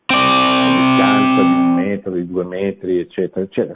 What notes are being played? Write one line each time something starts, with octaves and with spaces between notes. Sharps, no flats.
C4 D5